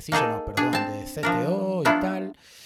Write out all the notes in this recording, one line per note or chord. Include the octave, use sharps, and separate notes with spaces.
A#3 D#4 G#4 A4
D4 G#4
C4 A5
F3 D4 A#4
F#3 B3 D4 E4 F4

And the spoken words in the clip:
CISO no, perdón, de CTO y tal.